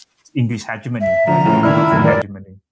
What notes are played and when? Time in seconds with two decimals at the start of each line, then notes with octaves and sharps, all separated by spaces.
1.01 E5
1.27 D3 F3 A#5
1.44 A2 C#3 E3
1.63 D#3 D4 E4 F6
1.92 F#2 A2 D#3
2.05 A#4 D5